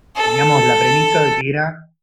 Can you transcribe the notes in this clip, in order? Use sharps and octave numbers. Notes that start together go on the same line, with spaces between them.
A4